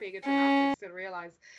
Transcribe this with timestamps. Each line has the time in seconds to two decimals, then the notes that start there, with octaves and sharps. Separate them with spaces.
0.25 C#4